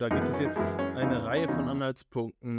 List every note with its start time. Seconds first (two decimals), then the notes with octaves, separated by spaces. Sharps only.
0.11 F#2 E3 G#3 D#4
0.21 B3
0.34 C#4
0.45 D#4
0.56 F#2 E3 G#3 E4
0.79 C#4
1.02 E2 C#3 E3 D#4
1.37 C#4
1.48 E2 C#3 E3 D#4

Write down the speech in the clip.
da gibt es jetzt eine Reihe von Anhaltspunkten.